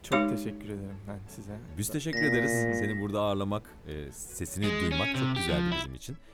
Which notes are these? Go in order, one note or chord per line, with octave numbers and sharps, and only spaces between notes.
G#3 D#4 G4 C#5 D6
A#2 A#6 B6
G#3
C#4
C3
G4
F3
E4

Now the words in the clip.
Çok teşekkür ederim ben size. Biz teşekkür ederiz. Seni burada ağırlamak, e, sesini duymak çok güzeldi bizim için.